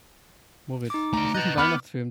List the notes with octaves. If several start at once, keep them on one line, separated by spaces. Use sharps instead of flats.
D#4 D6
A3 D5 A#5
B4 D#5 F#6 G6 A6
B3 B5 D6 F6